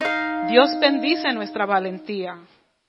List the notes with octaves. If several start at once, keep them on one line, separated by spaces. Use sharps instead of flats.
D#4 F5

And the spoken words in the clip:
Dios bendice nuestra valentía.